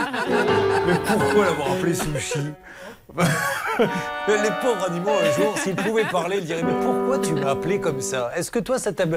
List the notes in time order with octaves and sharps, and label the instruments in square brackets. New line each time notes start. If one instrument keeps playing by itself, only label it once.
[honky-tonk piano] F#3 B3 G#4
G#1 G4 A4 D6 F7
F#2 G#4 C5 F#6
F#3
[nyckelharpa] D4 F#5 [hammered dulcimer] A#4
[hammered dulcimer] C#4 D#5 G5
[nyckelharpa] C#5 [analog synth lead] D5
[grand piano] G3 B3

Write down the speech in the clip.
Mais pourquoi l'avoir appelé Sushi Les pauvres animaux, un jour, s'ils pouvaient parler, ils diraient Mais pourquoi tu m'as appelé comme ça Est-ce que toi, ça